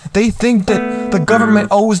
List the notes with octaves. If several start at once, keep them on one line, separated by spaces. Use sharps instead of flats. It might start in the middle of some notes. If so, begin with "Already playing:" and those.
A3 B3
A2 G3 G#3